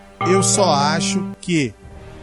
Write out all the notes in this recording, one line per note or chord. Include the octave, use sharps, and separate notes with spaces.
A#2 G3 G5
C#5 F#5